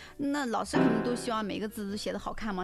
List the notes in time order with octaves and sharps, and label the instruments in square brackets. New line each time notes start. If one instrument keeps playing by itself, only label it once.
[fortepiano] C3 E3 F#3 G3 C4 D#4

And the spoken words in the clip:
那老师肯定都希望每个字都写的好看嘛。